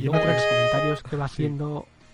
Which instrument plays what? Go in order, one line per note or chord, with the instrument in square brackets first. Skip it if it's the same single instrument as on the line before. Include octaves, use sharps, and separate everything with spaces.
[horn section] G#4 D#5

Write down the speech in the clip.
Y en los comentarios que va haciendo